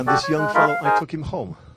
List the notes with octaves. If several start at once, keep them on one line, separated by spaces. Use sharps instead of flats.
F#4 G4 A4 D5
C#5
G#3 F#6
G#3 A3 D#4 F4 A#4 B5
F5
D#4 G#4 A#4 C5 G#5